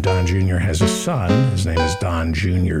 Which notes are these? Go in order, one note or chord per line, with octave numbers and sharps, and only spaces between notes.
A#4
F#3 A3
G#3 C4
B4 G5